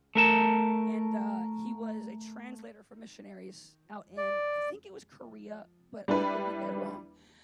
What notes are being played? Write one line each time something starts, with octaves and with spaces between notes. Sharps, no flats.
A3 A#4 A5
D5
G3 D4 E4 B4